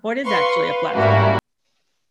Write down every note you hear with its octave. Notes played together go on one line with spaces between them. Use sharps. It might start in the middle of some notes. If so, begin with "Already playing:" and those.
B4 F5 C6 C#6
B4 F5
G#2 G3 A#3 C#4 E4 F#4